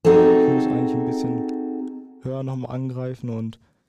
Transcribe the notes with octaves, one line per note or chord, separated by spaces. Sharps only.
C4 D#4 F#4 G#4 A4